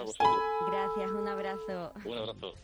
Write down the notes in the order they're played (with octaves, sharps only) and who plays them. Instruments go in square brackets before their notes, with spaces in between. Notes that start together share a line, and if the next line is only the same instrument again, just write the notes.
[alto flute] A4 [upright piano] G#5 B5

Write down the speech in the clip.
a vosotros. Gracias, un abrazo. Un abrazo.